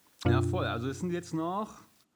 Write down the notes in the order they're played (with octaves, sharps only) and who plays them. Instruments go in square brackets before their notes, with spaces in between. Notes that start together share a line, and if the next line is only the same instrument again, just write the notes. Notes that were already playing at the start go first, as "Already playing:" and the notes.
[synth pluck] F#2 B2 D4 F4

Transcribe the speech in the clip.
ja, voll. Also es sind jetzt noch,